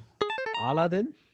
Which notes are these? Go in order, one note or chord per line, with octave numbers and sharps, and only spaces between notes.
G#4
A5
C5
A4
A#5